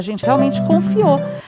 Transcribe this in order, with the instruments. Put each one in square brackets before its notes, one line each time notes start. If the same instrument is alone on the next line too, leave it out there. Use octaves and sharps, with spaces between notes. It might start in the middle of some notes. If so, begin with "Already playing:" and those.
[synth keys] B2 D5
D5
G3 E5
B2
G3
C3
E3 G3
C3 D5